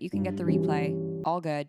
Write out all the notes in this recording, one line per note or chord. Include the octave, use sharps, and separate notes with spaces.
G2
E3 G3 C#4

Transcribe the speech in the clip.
You can get the replay all good.